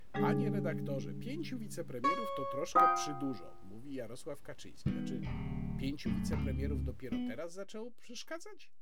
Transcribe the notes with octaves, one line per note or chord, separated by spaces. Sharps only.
C#3 G3 G#3 D4 G#4
C#5
F4 C5 F5 G5 D#6
D#3 G3 G#3 B3
D1 G1 C3
D#1 F#2 A3
C#2 G#2 C4
B3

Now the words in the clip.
Panie redaktorze, pięciu wicepremierów to troszkę przydużo, mówi Jarosław Kaczyński. Znaczy, pięciu wicepremierów dopiero teraz zaczęło przeszkadzać?